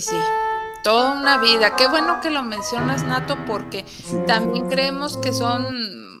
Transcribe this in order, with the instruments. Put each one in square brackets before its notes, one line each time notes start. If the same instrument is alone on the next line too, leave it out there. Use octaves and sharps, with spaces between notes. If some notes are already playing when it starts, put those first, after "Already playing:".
[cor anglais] A4
[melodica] C#4 F#5
G4 C5 E5
F#3 C#4 A4
B3 C#4 C5
A#3 B3 G4 G#5
[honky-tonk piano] D#5 B5
E2 C3 D#3 E4
[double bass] F3 F#3
A2 C4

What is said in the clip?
sí, toda una vida. Qué bueno que lo mencionas, Nato, porque también creemos que son,